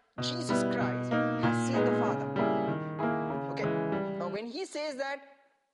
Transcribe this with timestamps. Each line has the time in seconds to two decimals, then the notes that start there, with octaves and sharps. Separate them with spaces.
0.18 B2
0.49 G3 B3 E4
0.80 B2
1.11 A#3 D#4
1.43 A#2
1.73 G#3 B3 D#4 G#4
2.06 C#3
2.36 G3 A#3 E4 G#4
2.68 D#3
2.99 A#3 E4 G#4
3.30 C#3
3.62 E3 G#3
3.92 G3